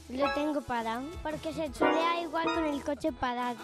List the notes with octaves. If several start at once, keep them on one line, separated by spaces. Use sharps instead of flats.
C#5 G#5 E6
C#4 F#4 A#4 B4 D5 F5
E4 A#4 D#6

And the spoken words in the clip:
lo tengo parado. Porque se chulea igual con el coche parado.